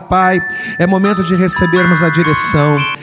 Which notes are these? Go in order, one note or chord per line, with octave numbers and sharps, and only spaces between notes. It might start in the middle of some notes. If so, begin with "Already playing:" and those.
A6
D#6 E6
B5 G#6 A6
C#6 F#6 G6 B6 C7
C6 C#6 G#6 C#7
C6 D7 E7 G7